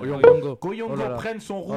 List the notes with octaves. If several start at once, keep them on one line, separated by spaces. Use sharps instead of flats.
A#4 B4